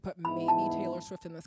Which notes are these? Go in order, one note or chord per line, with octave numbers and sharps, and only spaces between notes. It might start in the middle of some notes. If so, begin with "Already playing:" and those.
G#2 E3 G#3 B3 E4 B5
A5